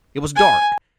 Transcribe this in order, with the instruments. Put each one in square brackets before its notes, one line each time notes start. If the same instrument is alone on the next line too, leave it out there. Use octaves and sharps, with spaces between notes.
[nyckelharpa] G#5